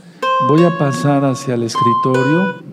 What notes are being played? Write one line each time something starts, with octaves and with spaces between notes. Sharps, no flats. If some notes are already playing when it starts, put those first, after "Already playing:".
C5
C#5
C6
B4